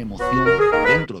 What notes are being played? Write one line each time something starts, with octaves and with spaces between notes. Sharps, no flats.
F#3 B3 F#4
F#2 A#4
G#4
D#3 A#3 A#4
B4